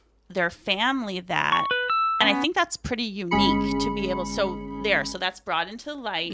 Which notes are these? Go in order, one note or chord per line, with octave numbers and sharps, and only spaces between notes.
C#6
B4
E6
B3 C#4
G1 G#3 C#4 G#4 B5 C#7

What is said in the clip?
their family that. And I think that's pretty unique to be able. So there, so that's brought into the light.